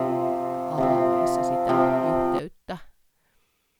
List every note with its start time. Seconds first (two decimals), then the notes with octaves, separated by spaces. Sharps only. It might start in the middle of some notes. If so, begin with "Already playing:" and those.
Already playing: C3 F3 C4
0.78 C3 F3 C4
1.69 C3 F3 C4